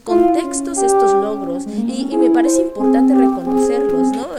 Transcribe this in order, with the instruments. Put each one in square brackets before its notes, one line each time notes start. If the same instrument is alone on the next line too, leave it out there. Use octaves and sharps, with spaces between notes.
[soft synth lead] E4 [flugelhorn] F4
[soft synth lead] C#4
[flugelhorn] G4
[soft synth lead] G#3
A#3
C4
C#4
[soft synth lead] E4 [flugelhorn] G#4
[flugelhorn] C5
[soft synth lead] C4 [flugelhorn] G#4
[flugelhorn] G4
[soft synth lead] C4 [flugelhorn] G#4
[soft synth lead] C#4
C4